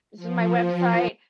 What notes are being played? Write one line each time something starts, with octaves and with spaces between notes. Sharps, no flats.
F3
F3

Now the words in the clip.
This is my website.